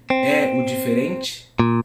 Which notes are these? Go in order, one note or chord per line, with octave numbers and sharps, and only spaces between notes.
C4
A#2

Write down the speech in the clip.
é o diferente,